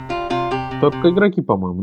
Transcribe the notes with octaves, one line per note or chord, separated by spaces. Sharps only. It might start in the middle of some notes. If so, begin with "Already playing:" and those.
Already playing: C3
G3 F4
C3 F4
C3 G4
C3
C3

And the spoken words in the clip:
Только игроки, по-моему.